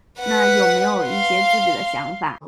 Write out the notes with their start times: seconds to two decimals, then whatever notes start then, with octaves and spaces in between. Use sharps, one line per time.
0.20 B4 F#5
1.06 F5 C6